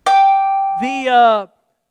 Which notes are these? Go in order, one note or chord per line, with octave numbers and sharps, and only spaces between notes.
G5 D6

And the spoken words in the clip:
The, uh,